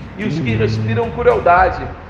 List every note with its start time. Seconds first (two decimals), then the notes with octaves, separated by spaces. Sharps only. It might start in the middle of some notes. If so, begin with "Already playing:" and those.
0.24 B2
0.30 D3
0.36 E3
0.41 C3
0.47 A2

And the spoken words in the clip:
e os que respiram crueldade.